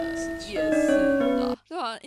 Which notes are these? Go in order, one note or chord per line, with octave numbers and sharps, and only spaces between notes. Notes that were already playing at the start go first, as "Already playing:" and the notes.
Already playing: E4 E5
D#4 D#5
D4 D5
C#4 C#5
B3 B4